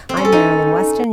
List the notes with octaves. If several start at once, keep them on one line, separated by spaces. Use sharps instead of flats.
C4
C#4
A4
D#4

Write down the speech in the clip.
I'm Marilyn Weston.